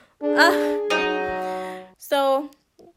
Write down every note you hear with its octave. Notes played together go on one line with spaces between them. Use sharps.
D4 G#4
F#3 D#4 D#5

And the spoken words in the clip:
Uh so